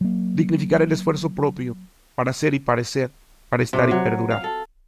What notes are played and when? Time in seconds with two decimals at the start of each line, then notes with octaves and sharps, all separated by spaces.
0.01 F#3 A#3
3.73 C3
3.91 F#3
4.30 F5
4.44 A4